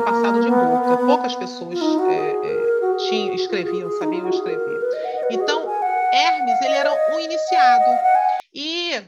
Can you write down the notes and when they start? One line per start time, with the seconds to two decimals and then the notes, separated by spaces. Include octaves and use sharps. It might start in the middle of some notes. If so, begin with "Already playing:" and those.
Already playing: A#3
0.48 B3
0.82 B3
0.98 B3
1.72 F4
1.81 D#4
1.99 F#4
2.15 G#4
2.49 A#4
2.81 F#4
2.93 G#4
3.05 F#4
3.17 G#4
3.28 F#4
3.48 F4
3.65 G#4
3.82 G#4
4.02 D#4
4.13 F4
4.24 F#4
4.37 G#4
4.49 A#4
4.82 B4
4.93 D#5
5.04 F#5
5.15 D#5
5.23 B4
5.32 F#4
5.40 G#4
5.48 A#4
5.66 G#5
5.82 F#5
6.48 F5
6.65 D#5
6.74 C#5
6.83 D#5
7.48 F#5
7.79 D#5
7.91 F5
8.03 F#5
8.15 G#5